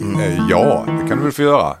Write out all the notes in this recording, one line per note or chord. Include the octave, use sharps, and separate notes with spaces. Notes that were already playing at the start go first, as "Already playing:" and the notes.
Already playing: E3
D#3
A3
A3
D#3 E3
C#4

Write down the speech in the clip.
Mm. Eh, ja, det kan du väl få göra.